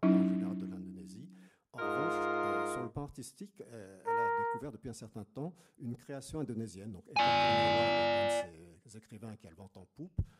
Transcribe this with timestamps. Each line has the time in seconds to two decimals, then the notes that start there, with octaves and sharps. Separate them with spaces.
0.03 F#3 C#4 D#4 E4
1.79 G#2 F4 A#4 D#5 C6
4.07 A#4
7.16 D5 G#5